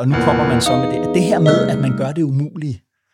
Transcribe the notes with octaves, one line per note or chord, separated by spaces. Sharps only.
F1 E2 A#2
E2 D#4 F5 D#6
C3 G3 A3 D#5 E6 F6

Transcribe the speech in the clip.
Og nu kommer man så med det. At det her med, at man gør det umuligt,